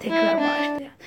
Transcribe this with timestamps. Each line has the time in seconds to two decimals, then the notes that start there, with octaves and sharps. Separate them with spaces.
0.10 E4
0.39 D4